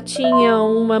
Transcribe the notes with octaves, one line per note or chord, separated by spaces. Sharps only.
D5
E5
C6
G4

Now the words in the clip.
tinha uma